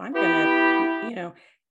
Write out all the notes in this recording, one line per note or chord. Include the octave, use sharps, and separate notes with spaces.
B3 E4 G4